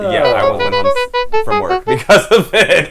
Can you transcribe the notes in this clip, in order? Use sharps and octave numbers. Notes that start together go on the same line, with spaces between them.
B4
C#5
B4
B4
C#5
B4
B4
A4
G#4
F#4
A4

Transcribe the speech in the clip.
ago. Yeah, I went home from work because of it.